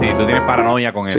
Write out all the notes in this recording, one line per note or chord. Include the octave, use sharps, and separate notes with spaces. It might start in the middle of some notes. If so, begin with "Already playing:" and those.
Already playing: E1 E2 C3 F3 G#3
C#5
A#4
F4